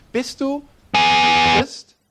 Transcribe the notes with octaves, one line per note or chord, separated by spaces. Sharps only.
B3 G#4